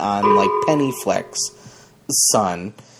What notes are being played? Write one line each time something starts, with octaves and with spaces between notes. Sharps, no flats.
F#4 G#4 A4 B5